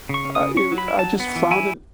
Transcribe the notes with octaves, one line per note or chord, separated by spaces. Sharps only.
C#3 C#6
C#4
C#3 D#6
C#4 C#6
F#3
B5
E4
F#3 A5
B3
E3
E4 G#5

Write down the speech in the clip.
I, I just found it